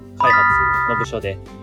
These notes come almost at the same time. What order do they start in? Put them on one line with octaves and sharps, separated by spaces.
B5 D#6 A6 B6 F6